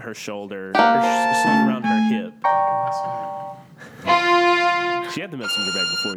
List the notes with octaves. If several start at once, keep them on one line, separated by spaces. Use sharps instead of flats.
A#3 G4 F#5
A#4 C5 A5
C#3 A3 C#4
A3 G#5
D5 G5 A#5 C#6
F4
F6